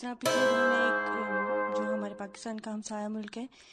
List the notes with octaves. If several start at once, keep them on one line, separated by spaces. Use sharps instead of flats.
G#2 E4 C5